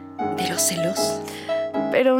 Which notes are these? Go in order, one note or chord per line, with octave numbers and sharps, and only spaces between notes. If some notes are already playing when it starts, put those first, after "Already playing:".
Already playing: F#2 D#3
F#2 D#3 G#3 C#4 G#4 F#5
F#5
E5
E5
F#2 D#3 G#3 C#4 G#4 E5
E5
D#3 G#3 C#4 G#4 E5